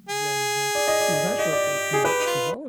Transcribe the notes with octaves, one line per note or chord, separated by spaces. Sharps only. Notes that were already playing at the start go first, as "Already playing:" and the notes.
G#4
D5
D#5
D5
D#5
D5
G4 D#5
D5
G#4
G4 B4
D#4
F4